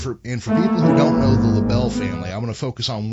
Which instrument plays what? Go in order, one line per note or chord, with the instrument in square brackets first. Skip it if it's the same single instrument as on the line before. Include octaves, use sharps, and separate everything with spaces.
[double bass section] A3 [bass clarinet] A#3
[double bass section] C#3 E3
A1 G#2
G#1 G#2
B3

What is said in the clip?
for and for people who don't know the LeBell family, I'm going to focus on